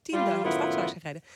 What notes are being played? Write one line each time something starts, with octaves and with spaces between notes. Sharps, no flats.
G3 F4
F#2 A2 D#3 B3 E4 F4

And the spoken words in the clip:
10.000 vrachtwagens gaan rijden.